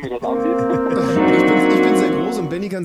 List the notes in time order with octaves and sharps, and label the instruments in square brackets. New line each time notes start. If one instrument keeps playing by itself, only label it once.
[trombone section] A#3 C4
[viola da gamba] F#3 F#4 [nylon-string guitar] D4 D#4